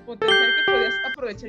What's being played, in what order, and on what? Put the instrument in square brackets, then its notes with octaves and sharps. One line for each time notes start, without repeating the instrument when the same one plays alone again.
[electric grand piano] A4
[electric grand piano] G4 [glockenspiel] G6 C7 G7
[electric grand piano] G4